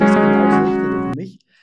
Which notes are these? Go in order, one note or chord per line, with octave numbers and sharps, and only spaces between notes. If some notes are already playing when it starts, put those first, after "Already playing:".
Already playing: F#3 G#3 C#4
G#3
F#4